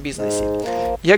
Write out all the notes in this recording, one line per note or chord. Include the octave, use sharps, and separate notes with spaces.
G#2
F3 A#3